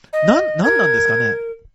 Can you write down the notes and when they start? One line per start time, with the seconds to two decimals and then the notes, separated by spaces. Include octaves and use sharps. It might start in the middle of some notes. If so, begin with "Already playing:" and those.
0.13 D#5
0.64 A#4 G#6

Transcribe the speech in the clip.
なん、なんなんですかね。